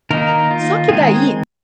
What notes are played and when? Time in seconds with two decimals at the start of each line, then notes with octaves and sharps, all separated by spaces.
0.11 D#3 A#3 D#4 A#4
0.51 F4
0.89 D#3 G#3 C4 G#4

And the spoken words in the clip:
Só que daí